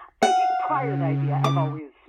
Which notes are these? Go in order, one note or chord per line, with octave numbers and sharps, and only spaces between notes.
F5 F#5
C#3
D6